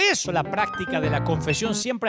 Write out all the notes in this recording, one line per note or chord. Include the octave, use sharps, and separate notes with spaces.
D2
G3
D#6
G6
C4
A#1
E2
E7
G#3